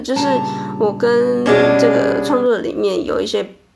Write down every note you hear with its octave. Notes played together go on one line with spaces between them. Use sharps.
G2 A#2 C#3 A5 A#5
B2 G#3 C#4 D4 G4 G#4